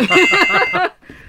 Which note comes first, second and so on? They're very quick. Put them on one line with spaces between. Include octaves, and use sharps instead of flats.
F7 C7 E7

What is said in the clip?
그러니까